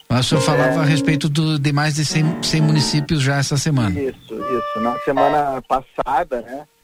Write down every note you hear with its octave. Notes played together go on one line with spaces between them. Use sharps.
C#4 A#4 C5
F#3 D#4 A#4
G2 A#2 D3 E3
A3 C#4 A4
D#3 D4 D#4 F#4 A#5 G6
D5
D#5 E5 F#5 A#5 C6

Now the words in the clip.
Mas o senhor falava É. a respeito do, de mais de 100, 100 municípios já essa semana. Isso, isso. Na semana passada, né,